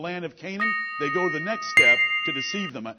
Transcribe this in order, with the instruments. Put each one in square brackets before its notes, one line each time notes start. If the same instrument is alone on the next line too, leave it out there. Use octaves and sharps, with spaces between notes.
[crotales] D#6 A#6 C#7
[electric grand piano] C7 [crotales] F7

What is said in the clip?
land of Canaan. They go to the next step to deceive them.